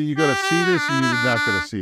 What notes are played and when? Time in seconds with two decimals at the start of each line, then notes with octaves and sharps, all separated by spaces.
0.18 G4
0.43 G4
0.65 F#4
0.77 D4
0.89 E4
1.01 E4
1.13 D4
1.36 D4